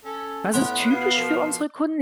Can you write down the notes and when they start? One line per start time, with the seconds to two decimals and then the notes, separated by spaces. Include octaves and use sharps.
0.05 C#4 A4
0.54 A2 B3 C#5 F#5 C6 F#6
0.91 B2 F#4 F5
1.18 F3 A#4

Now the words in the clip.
Was ist typisch für unsere Kunden?